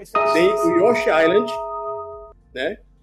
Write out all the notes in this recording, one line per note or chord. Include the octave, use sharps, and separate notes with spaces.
G#4 E5 A#5 D#6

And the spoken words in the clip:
Tem o. Yoshi Island, né?